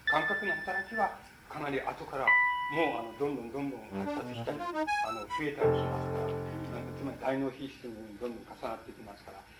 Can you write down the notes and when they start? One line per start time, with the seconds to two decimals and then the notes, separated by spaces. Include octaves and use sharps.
0.07 A6
2.27 B5
3.89 G2
4.06 D4
4.19 B2
4.33 A#2
4.47 D3
4.58 F4
4.73 D#4
4.87 G#5
5.05 E6
5.29 B5
5.61 F1 A4